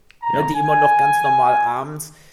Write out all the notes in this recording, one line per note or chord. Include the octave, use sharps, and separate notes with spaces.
A#5
G#5